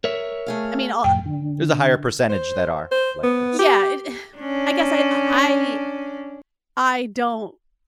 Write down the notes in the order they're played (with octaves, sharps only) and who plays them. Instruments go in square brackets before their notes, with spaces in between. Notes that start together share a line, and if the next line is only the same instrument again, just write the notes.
[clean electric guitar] A#4 C#5 E5
[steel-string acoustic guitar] A3 G#4 F5
[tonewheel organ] F2 A2 [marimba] G5
[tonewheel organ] D3
[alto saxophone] C5
C5
B3
G4
[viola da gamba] C#4 D4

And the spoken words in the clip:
I mean, all, There's a higher percentage that are like this. yeah it, i guess i i i don't